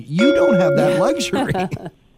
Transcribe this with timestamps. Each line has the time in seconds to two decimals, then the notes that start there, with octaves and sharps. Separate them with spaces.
0.19 F4 C#5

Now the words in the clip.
You don't have that luxury.